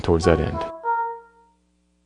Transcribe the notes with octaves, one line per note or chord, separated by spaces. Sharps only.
F#4
E4
A#4